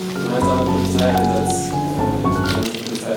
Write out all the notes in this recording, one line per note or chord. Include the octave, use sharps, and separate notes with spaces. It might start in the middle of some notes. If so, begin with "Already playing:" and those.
Already playing: F#3
C#3 F6
F#1 B5
F#2 A5
F#3
G#5
F#5
C#3 G#5
F3 F#5
D3 G#5
G#1 A5
F#2 C#6
F#6
F6